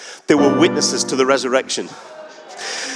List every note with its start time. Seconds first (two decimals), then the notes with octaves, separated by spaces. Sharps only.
0.37 B2 G3 B3 D4 F4 D5